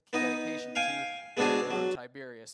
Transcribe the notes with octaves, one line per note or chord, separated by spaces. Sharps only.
B3 D#4 D#5
F5 G5 G#5
G#3 B3 C4 D4 F#4 G#4
F#3